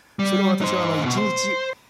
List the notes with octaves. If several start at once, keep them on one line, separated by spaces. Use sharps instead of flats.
G3
D#4 C5
D2 B2
C5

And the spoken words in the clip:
それは私はあの1日